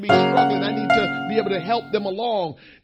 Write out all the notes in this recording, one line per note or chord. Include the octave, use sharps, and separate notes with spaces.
C#3 F#3 A#3 F5
F#5
F5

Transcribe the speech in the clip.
be struggling. I need to be able to help them along.